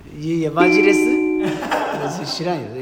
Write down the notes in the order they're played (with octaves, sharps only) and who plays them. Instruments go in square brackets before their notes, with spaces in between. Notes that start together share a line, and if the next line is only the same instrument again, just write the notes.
[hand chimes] D#4 F#4 D7